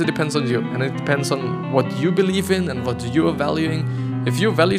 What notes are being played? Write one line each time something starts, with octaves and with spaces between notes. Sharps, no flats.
C3 A3
A#3
E3
B3
C3 C4
F4
E3 F#4
D4
G3 C#4
F2
F2 B3
G3
B2 C#4
C4
B2
B3